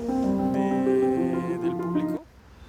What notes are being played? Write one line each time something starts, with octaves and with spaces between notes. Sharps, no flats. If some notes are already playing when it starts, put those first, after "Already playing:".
Already playing: A#3
C4
G3
C4
G3
C4
G4
C4
F3
F4
F3
F3
F4
D#4